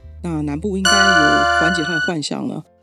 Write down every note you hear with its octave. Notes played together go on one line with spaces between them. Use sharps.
D#2
F4 D5 F#6